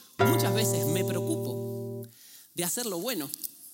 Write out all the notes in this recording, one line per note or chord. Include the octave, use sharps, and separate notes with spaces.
A#2 G3 F5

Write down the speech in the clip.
muchas veces me preocupo de hacer lo bueno